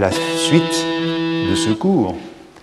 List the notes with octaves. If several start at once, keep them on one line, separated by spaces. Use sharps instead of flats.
E4 B4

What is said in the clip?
la suite de ce cours,